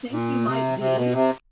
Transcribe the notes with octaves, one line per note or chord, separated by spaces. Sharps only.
A#2
C3
C3
B2
C3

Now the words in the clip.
think you might be